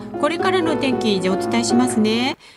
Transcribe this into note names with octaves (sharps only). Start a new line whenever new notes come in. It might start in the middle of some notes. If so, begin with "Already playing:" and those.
Already playing: B1 A2 G#3
C#4 F4
A2 F#4
B4
B1 A4
G#3 F#4
C#4
F4
A2
B1 F#4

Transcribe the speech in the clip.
これからのお天気、じゃあお伝えしますね。